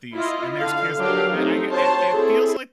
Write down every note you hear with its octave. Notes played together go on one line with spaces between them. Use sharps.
E4 F4 D#5
D3 F5
F#3 D4 G4 A#4 F5
A3 C4 D#4
F#4 C5 C#5 A5
C4 E4 G#4 A4